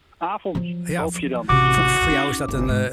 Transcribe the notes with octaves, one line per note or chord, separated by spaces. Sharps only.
F3 F#3
A1 C3 F#4 D6
C#4 D#4
G1
G#2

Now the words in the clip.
avond, Ja, hoop je dan. Voor, voor jou is dat een, eh,